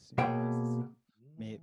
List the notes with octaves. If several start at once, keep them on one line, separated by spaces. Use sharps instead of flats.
B2 A#3 G#4 C#5 F#5 G5